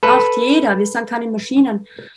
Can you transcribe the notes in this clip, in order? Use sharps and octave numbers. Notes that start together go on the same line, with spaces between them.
A4 B4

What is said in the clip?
Braucht jeder. Wir sind keine Maschinen.